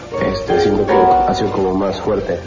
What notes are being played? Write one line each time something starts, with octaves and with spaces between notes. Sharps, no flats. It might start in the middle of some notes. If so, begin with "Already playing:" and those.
A#4 C#5
F4 G#4 D5 G5
B3 F#4 G4 A#4 B4 C#5